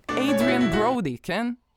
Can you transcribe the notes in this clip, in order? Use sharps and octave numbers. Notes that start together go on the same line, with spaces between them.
B2 A3 D4 D5
C#4 C#5
E4
F#4
E4
F#4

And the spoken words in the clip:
אדריאן ברודי, כן?